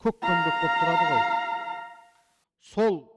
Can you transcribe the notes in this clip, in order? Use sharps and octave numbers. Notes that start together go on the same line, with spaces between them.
F5 A#5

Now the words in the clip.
көкпенбек болып тұрады ғой. Сол